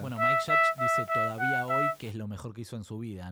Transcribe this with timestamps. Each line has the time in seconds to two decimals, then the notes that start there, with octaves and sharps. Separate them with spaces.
0.19 E5
0.49 E5
0.79 E5
1.09 E5
1.39 F#5
1.69 E5